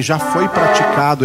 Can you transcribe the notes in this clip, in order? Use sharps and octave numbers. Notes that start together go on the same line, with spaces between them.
C4 D4
G#3 F4 F#4 A4 D#5 E5
G#3 A3 B3 D4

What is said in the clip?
já foi praticado